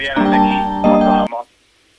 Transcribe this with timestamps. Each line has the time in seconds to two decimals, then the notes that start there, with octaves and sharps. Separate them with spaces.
0.16 G3 A#3 D4 A#5
0.25 G5
0.33 A5
0.51 G5
0.84 G3 A#3 D4 D#5
1.01 G5